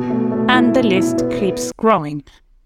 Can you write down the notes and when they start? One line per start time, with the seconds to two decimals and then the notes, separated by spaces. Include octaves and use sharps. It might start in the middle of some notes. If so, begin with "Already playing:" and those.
Already playing: B2
0.10 A3
0.32 A3
0.53 E4
0.75 B2
0.96 E4
1.18 B3
1.39 B3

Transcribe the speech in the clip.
And the list keeps growing.